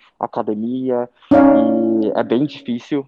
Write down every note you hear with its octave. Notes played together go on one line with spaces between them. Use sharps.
C#4 D#4 D5 F5